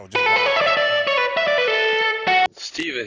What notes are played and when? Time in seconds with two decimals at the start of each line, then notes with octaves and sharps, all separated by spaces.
0.16 B4
0.26 A4
0.36 B4
0.46 C#5
0.56 E5
0.61 D5
0.66 E5
0.77 D5
1.07 C#5
1.17 B4
1.37 E5
1.48 D5
1.58 B4
1.68 A4
2.27 F#4